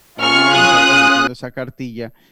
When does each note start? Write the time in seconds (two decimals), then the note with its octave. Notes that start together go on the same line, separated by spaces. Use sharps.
0.21 C#4 F4 G#4 C#6 F6
0.54 D#6 F#6